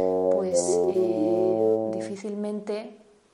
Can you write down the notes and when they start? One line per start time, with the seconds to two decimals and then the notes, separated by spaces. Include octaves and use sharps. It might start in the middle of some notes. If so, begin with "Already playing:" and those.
Already playing: F#2
0.09 C#5
0.51 F2 C5
0.66 F#4
0.73 A4
0.84 F#4
0.94 A2 F#4
1.05 F4
1.16 D#4
1.26 F4
1.37 F#4
1.59 A4